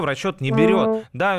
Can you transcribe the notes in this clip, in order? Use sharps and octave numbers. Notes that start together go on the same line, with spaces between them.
A3